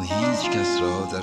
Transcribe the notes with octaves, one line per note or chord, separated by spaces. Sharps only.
D#4
D4
D#4
F4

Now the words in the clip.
هیچ کس را در